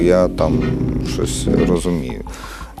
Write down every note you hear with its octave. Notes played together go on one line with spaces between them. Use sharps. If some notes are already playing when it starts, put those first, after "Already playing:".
Already playing: C#3 F#3 A#3 D#4
C3 D#3 F#3 B3 D#4
C#3 F3 G#3 B3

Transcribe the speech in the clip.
я там щось розумію.